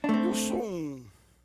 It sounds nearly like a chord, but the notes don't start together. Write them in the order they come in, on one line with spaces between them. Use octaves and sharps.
D4 A3 C4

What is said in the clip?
Eu sou um